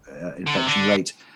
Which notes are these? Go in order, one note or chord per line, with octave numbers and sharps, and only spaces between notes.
D3
C3
D3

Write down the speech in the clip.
uh, infection rate